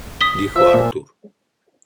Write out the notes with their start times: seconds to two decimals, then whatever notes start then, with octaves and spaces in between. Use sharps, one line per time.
0.21 D#6 B6 G7
0.56 F3 E5
0.74 A#2